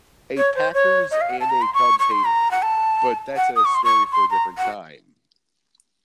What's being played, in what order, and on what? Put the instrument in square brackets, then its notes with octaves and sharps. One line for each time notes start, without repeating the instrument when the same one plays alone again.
[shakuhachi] C#5
C5
C#5
D#5
F5
F#5
A5
A#5
C6
C#6
C#6
C6
A#5
F#5
A5
F#5
D#6
C#6
C6
C#6
C6
A#5
F#5